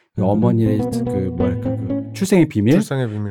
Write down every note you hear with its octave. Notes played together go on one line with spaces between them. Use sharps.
A2 F#3
F3
A2 F#3
B2 C4
B3
B2 A#3
B3
B2
A2 B3
A2 C4
A2 C#4